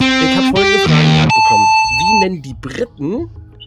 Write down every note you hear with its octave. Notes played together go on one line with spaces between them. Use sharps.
C4
G4
D#2
A5